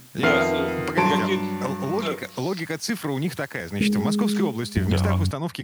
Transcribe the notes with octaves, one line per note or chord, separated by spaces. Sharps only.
F2 D#3 B3 E5 F6 C7
G2 F#3 A5 C6 D7
G#3
F#2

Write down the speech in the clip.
Да, Нет, погодите, какие... логика, логика цифры у них такая. Значит, в Московской области в местах да. установки